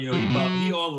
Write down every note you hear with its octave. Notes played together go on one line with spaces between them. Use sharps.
F3
A2
G2
B2
F#3